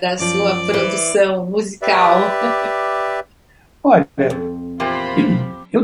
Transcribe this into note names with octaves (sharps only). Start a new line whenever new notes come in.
F#2 F3 D5
E3
G4 B4 D5 E5
F2
E2 A#2 A#3 F4 G4 C5 B5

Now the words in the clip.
da sua produção musical? Olha, eu